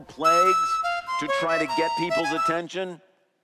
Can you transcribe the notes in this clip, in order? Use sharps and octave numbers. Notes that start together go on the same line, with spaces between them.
E6
E6
F5
C6
C#5
E5
A#5
E5
G#5
E6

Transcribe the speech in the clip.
plagues to try to get people's attention,